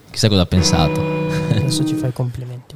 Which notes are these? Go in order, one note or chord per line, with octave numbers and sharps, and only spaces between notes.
G2 D#3 F#3 B4
D#4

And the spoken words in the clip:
Chissà cosa ha pensato. Adesso ci fai i complimenti.